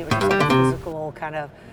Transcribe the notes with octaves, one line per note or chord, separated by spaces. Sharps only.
A2
G2
G3
D3
C3